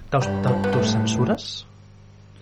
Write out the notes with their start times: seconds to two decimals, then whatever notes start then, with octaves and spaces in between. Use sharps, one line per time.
0.21 G2 G3
0.47 F3
0.64 B3
0.73 A2 A3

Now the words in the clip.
T'aus- t'au- Tu censures?